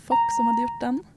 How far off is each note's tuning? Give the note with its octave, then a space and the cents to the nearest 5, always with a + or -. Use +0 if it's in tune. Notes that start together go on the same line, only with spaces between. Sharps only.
A#5 -5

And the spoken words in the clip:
Fock som hade gjort den.